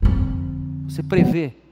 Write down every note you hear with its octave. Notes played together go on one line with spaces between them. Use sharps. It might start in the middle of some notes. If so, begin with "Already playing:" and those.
F2 D3
F3 G3 B3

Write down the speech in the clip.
Você prevê